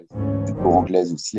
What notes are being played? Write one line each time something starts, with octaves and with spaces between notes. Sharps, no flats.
D2 G#2 E3 A3 C#4
F#1 D#3 F3 G3 G#3 C#4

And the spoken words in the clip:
plutôt anglaises aussi.